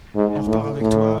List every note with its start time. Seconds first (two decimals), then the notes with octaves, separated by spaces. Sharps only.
0.15 G#2
0.48 A2
0.81 A2